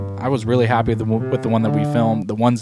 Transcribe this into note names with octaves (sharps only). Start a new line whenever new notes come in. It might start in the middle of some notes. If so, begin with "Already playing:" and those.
Already playing: G2
A2
C3
D3